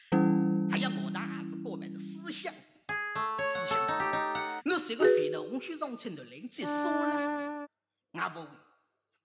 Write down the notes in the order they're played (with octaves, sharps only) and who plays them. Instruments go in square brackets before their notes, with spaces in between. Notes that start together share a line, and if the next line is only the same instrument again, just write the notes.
[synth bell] E3 G3 C#4 E4
[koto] G#4
A3
C#5
F#5
A4
D#4
G4
D#4
F#5
[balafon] F#4 G#4 B4
[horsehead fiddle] D4